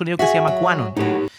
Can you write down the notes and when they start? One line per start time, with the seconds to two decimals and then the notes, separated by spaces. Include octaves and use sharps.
0.19 F#4 G#4 E5
0.47 F#3
0.97 A2 F#3 D#4 G4